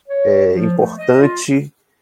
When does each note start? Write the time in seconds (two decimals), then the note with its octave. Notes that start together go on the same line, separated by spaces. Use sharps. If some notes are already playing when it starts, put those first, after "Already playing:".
0.07 C#5
0.52 F3
0.77 A3
0.98 D#5
1.21 F4